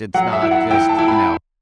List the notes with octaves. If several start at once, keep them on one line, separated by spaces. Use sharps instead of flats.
F#3 F#5
E5
E4
F#5
E4 G5
A5
E4
B5